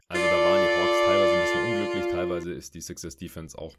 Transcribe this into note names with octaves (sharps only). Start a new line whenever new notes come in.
F4 A4 D5